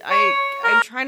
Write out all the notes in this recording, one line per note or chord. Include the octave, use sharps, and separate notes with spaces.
C#5
A#4